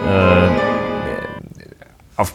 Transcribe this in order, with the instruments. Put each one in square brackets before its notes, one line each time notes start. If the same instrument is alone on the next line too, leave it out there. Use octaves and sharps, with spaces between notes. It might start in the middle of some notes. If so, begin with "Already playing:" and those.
Already playing: [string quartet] A2 G#3 B3 D4 G#4 [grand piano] B4
[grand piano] C5
D5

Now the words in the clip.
äh, auf